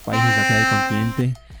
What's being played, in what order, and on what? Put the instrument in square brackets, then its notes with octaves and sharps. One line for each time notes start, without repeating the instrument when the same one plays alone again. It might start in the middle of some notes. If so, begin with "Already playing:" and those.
[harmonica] C4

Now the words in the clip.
países de acá del continente.